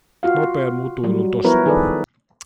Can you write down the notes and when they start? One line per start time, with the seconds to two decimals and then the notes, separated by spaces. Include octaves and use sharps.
0.23 F4 F#4 F5
1.04 F#3 G3
1.44 F3 B3 E4 A#4 B4 C#5
1.66 D#3 G#4 A4 B4 D5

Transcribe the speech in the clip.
nopea mutuilu tuossa